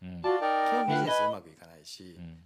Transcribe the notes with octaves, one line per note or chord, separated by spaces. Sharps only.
F4 F#4 D5 A5
D#4 A#4 D5 G5
D3 E4 F4 B4 F#5
B4 D#5 G#5 B5